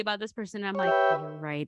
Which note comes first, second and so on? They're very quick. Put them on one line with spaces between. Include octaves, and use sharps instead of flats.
C#5 G5 G4 E5 B4